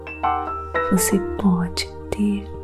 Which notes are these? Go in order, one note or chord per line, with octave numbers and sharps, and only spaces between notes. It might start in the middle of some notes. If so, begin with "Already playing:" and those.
E7
F#5 G5 A5 C6 D6 E6
E6
B4 E6 A#6
A4
F4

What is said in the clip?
Você pode ter